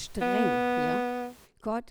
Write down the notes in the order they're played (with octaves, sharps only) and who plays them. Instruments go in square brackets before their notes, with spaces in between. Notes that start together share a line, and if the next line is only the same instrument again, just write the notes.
[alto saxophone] B3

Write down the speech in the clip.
streng, ja? Gott